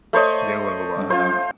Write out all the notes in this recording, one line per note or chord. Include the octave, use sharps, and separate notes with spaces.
A3 C5 C#5 D#5
F4 C5